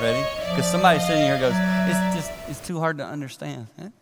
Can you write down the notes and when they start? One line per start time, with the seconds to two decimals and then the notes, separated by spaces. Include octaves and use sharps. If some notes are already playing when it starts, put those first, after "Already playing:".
Already playing: C#5 D#5
0.41 F3 D5 E5
0.92 D#5 F5
1.42 F#3 D5 E5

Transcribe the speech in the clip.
Ready? Because somebody sitting here goes, it's just, it's too hard to understand.